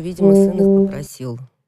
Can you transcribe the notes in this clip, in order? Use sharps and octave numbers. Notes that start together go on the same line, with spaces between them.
G3
G3